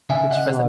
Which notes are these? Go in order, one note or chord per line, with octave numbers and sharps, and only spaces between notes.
C#3 E5 G#5
C#3 D#5 F#5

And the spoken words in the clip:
que tu fasses ça.